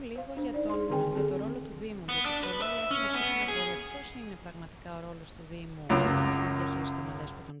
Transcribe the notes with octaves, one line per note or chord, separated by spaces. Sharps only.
C5 F5
D4 C5
D#4 D5
G#4 C6
D3 D#3 C4 G#4 G5 G#5
C4 G#4 A4
B3
D4
B4
E5
C#4
B3
G#4
C#2 F#2 C#3